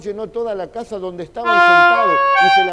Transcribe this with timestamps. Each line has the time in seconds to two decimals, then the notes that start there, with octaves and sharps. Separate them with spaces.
1.45 F4
1.95 C#5
2.36 G5